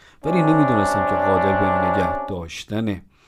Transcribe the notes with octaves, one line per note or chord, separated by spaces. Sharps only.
C3 C#4 D4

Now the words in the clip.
ولی نمی‌دانستم که قادر به نگه داشتن.